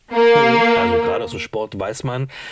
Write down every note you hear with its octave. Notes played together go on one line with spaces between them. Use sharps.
A#3